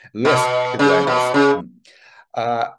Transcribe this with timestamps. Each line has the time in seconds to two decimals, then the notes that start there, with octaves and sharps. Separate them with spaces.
0.25 B2
0.79 C#3
1.07 B2
1.34 C#3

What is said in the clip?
Less headliners.